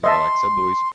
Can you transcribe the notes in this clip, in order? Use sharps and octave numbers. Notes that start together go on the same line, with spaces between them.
D#5 E5 A5 C6